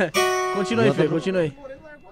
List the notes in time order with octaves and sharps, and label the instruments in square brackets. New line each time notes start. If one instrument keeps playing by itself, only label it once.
[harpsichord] F#4 D#5 E5 C#6 D6